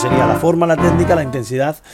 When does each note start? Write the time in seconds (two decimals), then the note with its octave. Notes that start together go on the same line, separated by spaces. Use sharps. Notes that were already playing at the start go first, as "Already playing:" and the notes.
Already playing: D4 F4
0.09 G1 G2 F3 C4
0.77 F1 F2 C3 D4 F4
1.00 C4 D#4
1.23 A3